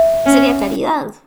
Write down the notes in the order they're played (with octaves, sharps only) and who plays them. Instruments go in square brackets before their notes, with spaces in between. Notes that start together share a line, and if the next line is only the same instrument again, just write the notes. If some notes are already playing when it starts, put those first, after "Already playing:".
Already playing: [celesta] E5
[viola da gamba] C#4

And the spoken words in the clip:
sería caridad.